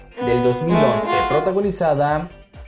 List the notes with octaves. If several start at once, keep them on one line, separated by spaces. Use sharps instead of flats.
B3
G#3 A3
F4 F#4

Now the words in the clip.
del 2011, protagonizada,